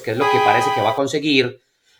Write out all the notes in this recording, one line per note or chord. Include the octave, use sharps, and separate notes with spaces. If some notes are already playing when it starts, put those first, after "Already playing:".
G#4 G5 B5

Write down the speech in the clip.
que es lo que parece que va a conseguir,